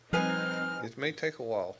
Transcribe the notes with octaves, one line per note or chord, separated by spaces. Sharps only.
F3 G3 C4 D#4 G#4 B4 G#5 F6